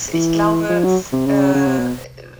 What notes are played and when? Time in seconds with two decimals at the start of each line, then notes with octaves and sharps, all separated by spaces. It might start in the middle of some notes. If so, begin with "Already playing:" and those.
0.14 E3
0.69 F3
0.84 F#3
1.13 C3
1.26 C#3
1.55 C#3
1.67 C3
1.79 B2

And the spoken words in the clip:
Ich glaube, äh,